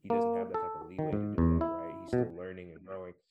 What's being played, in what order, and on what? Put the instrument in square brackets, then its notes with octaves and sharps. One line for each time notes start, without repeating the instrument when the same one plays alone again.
[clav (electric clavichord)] A#3
A4
D#3
G#2
E2
E4
B2